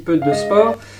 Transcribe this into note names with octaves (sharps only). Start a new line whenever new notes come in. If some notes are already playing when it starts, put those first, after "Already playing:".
F5
G#3 D#5
D5